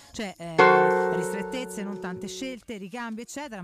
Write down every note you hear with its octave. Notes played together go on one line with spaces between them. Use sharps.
F#3 F#4 A4 A#4 C5